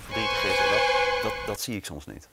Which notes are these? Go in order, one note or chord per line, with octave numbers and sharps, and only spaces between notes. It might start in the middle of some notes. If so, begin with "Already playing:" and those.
B4 C5 G#5 C6 C#6 F#6